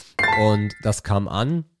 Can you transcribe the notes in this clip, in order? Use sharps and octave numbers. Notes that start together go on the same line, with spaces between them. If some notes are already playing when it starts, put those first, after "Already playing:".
A5 A6 B6 C7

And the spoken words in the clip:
Und das kam an.